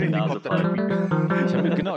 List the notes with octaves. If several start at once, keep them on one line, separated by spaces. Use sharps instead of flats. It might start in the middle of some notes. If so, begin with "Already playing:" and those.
Already playing: D#3 F3
E3 F#3
F3 G3
G3 A3
F3 G3
D#3 F3
F3 G3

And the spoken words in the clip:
die Nase Helikopter-Typi. Ich habe genau,